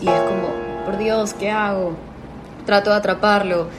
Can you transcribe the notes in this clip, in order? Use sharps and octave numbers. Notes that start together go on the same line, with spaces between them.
A#3 F4 C#5 E5 G5 G#5